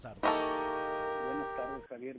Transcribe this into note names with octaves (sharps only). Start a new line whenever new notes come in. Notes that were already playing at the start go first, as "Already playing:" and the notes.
E3 A#3 D#4 G4 A4 A#4 D#5 C#6